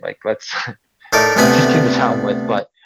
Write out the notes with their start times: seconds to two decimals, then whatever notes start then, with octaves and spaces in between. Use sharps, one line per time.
1.13 A2 A3 D#4 A#4 D5
1.37 D2 C3 A3 B3 G#5 B5